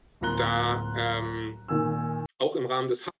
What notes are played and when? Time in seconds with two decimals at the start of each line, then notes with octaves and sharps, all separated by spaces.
0.21 D1 A#3 F4 A#5 F#6 G7
1.68 A#2 D#3 G#5 E6